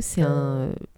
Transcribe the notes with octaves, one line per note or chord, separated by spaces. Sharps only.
D#3 B4 D5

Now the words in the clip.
C'est un